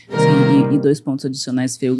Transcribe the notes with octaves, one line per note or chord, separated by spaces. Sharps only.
C3 D#3 G3 A#3 A#4